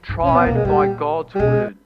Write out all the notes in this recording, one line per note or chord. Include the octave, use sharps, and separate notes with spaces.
G#2
B2
A#2 C#4
B3
B2 A#3
G#3
A#2 G3
G3
B2 G#3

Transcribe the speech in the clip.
tried by God's word